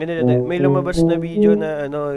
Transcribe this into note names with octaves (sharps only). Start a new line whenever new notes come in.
B2
C#3
E3
G#3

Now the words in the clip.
May lumabas na video na ano,